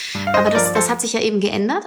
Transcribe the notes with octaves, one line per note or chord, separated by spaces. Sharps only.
G2
F5
C5 D#5
D#5
F3 A#4 D5
D5
A4 C5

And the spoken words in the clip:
Aber das, das hat sich ja eben geändert.